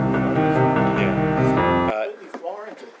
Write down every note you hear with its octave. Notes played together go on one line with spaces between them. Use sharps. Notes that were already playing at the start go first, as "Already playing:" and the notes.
Already playing: C2 C3 D#3
C2
D#3
C3
C2
C2
D#3
C3
F2